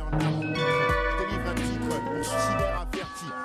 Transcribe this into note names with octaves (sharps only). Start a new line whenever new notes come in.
A2 D3 D#3
B4 D5 C#6 A6
A1 B3
A#4
D5 E5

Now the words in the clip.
en arbitre Je délivre un titre pour suicidaire averti